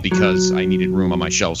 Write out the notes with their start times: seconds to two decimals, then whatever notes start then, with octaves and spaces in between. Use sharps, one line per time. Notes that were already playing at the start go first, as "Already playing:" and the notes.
0.11 F#3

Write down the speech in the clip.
because I needed room on my shelves